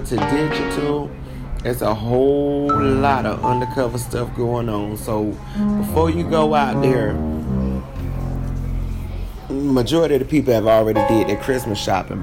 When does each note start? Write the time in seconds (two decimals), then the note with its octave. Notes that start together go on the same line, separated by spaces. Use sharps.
0.18 D3 G3 D4 A#4 F#5
0.51 F2 F#3 A#3 C#4
2.69 E2 A2 E6
3.43 A#2 A5
5.55 G#3
5.89 F2
6.29 A3
6.72 C#3
7.10 D#2
7.47 C2
7.96 F1 F2
10.95 C5 C#5 G#5 A5